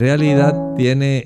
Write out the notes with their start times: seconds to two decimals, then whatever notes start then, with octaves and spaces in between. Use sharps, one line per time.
0.18 C#4
0.27 F#3
0.36 E3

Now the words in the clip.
realidad tiene